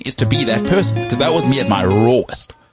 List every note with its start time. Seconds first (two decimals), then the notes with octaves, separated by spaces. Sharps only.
0.18 A2
0.34 F4
0.49 G#3
0.65 C#4
0.80 A2
0.96 F4
1.13 B2
1.27 G#4
1.43 F#3
1.60 C#4
1.75 B2
1.90 G#4